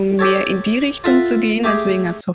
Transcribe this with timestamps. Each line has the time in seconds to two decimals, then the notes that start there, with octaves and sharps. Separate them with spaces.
0.19 G4 A4 C#5
1.04 F4 A4 E5 F#5
1.64 A3 G4 G#4